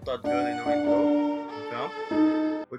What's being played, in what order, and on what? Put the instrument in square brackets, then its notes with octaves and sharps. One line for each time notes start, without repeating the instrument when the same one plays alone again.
[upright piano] D4 [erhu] F#5
[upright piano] D4
[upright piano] D4 [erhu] A#4
[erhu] A4
[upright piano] D#4